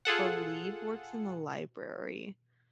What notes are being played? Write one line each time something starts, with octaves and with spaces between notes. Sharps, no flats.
F4 G#4 A4 F#5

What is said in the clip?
believe works in the library.